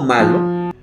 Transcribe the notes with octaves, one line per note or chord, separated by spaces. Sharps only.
F3